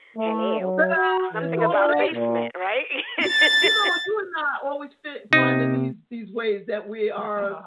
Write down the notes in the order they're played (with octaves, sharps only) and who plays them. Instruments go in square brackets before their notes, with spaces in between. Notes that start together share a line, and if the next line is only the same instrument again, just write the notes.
[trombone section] A3
F#3
F#4
E3
D4
A#2
[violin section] A6
[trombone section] C3 [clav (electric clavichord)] D#4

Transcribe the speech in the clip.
Hello. Something about a basement, right? you know, you and I always fit finding these these ways that we are uh-huh.